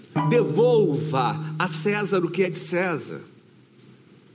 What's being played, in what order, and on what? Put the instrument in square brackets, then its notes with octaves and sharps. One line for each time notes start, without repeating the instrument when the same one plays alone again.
[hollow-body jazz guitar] D#3 D4 G5 B5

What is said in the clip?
Devolva a César o que é de César.